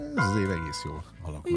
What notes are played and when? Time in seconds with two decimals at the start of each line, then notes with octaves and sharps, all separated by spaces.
0.17 B4 F5 C6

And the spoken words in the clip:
ez az év egész jól alakul.